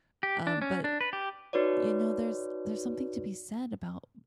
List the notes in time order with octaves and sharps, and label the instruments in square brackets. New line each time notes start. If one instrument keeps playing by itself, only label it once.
[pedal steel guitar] G4
D4
C#4
D4
B4
G4
[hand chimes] D#4 F#4 B4 C#5 D5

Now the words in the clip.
Um, but you know, there's there's something to be said about